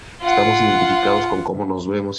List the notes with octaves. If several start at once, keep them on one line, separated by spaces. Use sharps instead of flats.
F4 F#5